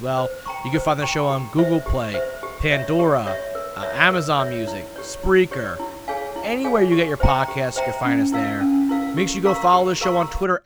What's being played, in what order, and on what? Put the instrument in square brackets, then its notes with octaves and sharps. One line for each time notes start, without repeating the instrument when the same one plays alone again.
[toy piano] C5
G5 A#5 C#6
C5
G5 A#5 C#6
G4
C5 E5
G4
C5 E5
G4
C#5 E5
G4
C#5 E5
A#4
C#5 E5
A#4
C#5 E5
E4
G4 C#5
E4
G4 C#5
E4
G#4 C#5 F5 G#5
E4
G#4 C#5 F5 G#5
G4
C5 E5 G5 A#5
G4
C5 E5 G5 A#5
C#4
E4 A#4 F5
C#4
E4 A#4 F5
G4
A#4 F5 A#5 C#6
G4
A#4 F5 A#5 C#6